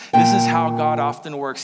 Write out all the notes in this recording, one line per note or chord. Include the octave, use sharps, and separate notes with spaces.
A#2 G5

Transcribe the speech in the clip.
This is how God often works.